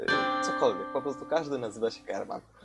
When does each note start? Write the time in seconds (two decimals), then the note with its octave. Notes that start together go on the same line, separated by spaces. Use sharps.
0.08 C4 D4 D5 G6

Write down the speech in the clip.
cokolwiek, po prostu każdy nazywa się Kerman.